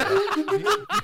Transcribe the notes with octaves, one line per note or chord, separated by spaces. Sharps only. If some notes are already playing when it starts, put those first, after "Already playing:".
G4
G#4
D#4
G4
G#4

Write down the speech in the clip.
ja, wie,